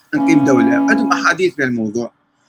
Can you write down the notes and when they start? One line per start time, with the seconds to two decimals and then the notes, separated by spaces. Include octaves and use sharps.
0.16 C#3 E3 A#3 C#4